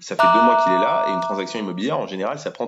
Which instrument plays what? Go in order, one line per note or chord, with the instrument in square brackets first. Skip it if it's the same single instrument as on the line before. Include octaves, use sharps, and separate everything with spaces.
[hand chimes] E5 A#5 D6 F#6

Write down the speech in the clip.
ça fait deux mois qu'il est là et une transaction immobilière, en général, ça prend